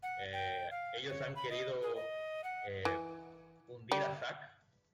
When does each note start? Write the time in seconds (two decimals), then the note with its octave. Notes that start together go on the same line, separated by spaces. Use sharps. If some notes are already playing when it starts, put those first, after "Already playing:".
0.03 F#5
0.33 G5
0.71 F5
1.09 C#5
1.35 B5
1.50 D#5
1.82 G#4
1.95 D#5
2.44 F#5
2.85 E3
3.92 G3